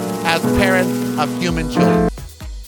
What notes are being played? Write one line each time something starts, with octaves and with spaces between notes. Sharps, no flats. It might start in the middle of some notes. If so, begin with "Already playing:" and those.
Already playing: A#2 F#3 A3 D4
B2 G#3 B3
G#2 F3 A3